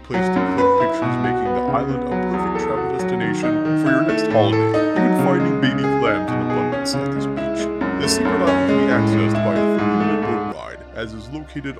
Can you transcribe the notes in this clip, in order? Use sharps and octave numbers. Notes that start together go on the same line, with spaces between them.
F#3
F#2
B4
E4
B2
F#4
B3
C#3
B3
F#3
E2
A4
F#4
F#3
D#3
D#4
D#3
E4
A3
A2
A4
D#4
F#3
C#3
G#3
C#3
G#4
D#4
B2
G#4
C#4
C#3
G#3
E4
G#3
F#2
A3
F#2
C#4
G#3
A2
G#3
E4
G#3
G#2
A3
G#2